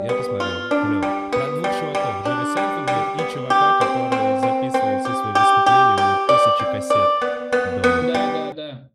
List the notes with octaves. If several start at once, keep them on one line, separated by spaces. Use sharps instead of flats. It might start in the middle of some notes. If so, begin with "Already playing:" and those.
Already playing: G3
B3
F4
D4
G3
B3
G3
G3
D4
G3
G3
B3
G4
C4
C4
C4
C4
G4
G4
G4
G4
D5
C4
D5
B3
B3
B3
G3